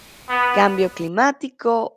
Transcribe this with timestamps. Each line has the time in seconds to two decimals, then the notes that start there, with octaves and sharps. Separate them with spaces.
0.29 B3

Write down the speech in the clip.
Cambio climático,